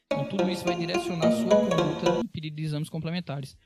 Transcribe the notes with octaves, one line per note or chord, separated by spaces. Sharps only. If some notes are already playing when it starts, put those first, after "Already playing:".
C#4
F3
F4
F4
A#2 D#5
G#3 B4
C#5
F3 C5
F3 B4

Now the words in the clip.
Então tudo isso vai direcionar a sua conduta de pedido de exames complementares.